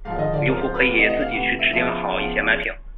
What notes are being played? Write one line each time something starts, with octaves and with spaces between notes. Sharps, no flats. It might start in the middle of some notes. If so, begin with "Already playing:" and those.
G#2 F3 F5
D#5
D5
G#2 F3 A#4
C5
B4
D2 C3 E3 A4
D#5
D#5
F5
D2 C3 E3 F#5
E5
E2 C#3 F3 E5
E2 C#3 F3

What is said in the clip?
用户可以自己去指定好一些 mapping，